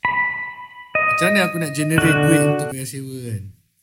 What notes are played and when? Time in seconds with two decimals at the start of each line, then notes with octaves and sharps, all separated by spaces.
0.05 B5
0.95 D#5
1.98 D3 F#4 F#6